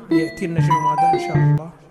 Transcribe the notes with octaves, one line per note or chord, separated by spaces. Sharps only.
E4
D3
B5
G5
F4
D3